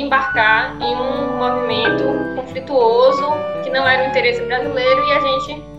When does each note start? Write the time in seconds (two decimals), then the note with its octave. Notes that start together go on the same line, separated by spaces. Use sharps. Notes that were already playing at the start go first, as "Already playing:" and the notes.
0.21 F#6
0.81 B3 D5 G#5
1.85 C3 E3 D#4 G#4 G6
3.08 C#6
3.29 D5
3.77 F5
3.93 G#5
4.33 A#4
4.57 A#4
4.86 D6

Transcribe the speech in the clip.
embarcar em um movimento conflituoso que não era o interesse brasileiro e a gente